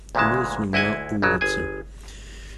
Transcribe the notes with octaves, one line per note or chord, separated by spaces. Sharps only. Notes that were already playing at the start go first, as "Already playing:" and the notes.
D2 A#2 C#3 E3 G#3 A5
D2 E4 D#5 F#5 G#5
A#1 C#3 F#3
G1 G#4 G#5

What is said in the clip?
имелся с ним на улице.